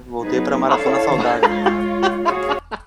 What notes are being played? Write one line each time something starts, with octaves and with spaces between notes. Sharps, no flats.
F#3 B3 D#4 G#4 B4
D4 E4 A4 C#5 F5
G#3 F4 C#5
D2 F#4 G#4 C#5 F5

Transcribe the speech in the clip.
Voltei pra maratona saudável, na verdade.